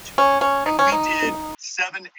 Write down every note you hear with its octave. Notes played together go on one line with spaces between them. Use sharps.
C#4
C#4
D#4
C#4
D#4